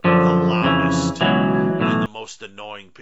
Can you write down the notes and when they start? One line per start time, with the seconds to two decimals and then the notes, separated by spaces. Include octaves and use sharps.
0.04 F#2 D3 F3
0.62 F2 C#3 E3
1.21 C#2 B2 E3 F#3
1.80 B1 A2 E3